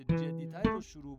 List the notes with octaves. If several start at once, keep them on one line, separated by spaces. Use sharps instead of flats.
E3
A3